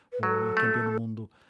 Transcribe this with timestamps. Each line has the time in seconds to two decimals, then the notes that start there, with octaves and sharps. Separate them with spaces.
0.12 B4
0.23 F#3 A4
0.57 A3